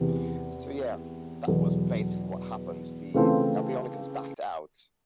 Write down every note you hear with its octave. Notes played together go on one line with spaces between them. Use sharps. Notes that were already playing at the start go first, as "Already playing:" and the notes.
Already playing: E2 C3 E3
E2 B2 F#3
C#3 E3 A3 C4 F4